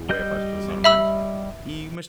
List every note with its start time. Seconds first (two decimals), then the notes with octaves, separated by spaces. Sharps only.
0.09 G3 D#5 G6
0.84 E5 B5 E6